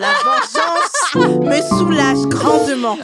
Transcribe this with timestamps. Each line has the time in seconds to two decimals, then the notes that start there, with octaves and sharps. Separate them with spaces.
1.14 D3 F3 B3 F4 F#4 A4
1.46 E5
1.71 B1 G3 C6 D6
1.96 C#3 G#4 C#6
2.30 A2
2.46 D#4 A4 A#4 F5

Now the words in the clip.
La vengeance me soulage grandement.